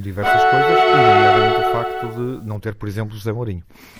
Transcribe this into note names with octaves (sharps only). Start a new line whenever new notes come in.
F#4 A4 E5 F#5